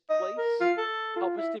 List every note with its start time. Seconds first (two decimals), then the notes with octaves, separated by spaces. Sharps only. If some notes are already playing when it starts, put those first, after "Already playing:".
0.10 D#5
0.38 A#4
0.60 F4
0.78 A4
1.16 F4
1.38 E4